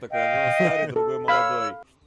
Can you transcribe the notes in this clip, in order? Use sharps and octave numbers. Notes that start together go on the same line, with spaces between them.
D#5 F5 G5
A4
C#5 F5 B5 E6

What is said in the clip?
такой, одного старый, другой молодой.